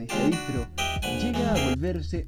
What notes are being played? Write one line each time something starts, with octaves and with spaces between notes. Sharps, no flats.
D#2 G#3 D4 F4 G4 A5
D4 F#4 B5
G4 B4 D#5 E5 G5
A#1 D3 B4 F#5 G#5
E3 G#3
D2 A#3 G#4 E5 F5 G5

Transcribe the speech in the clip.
esta distro. Llega a volverse